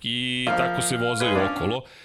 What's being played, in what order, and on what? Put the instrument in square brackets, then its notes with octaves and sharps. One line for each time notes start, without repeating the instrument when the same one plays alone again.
[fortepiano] F3 A#3 [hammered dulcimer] F5
[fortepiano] G#3 G#4 B4
C#4 D4